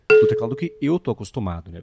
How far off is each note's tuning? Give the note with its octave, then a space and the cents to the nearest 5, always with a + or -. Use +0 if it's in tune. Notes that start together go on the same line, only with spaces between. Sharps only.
A4 -35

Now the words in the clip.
do teclado que eu tô acostumado, né?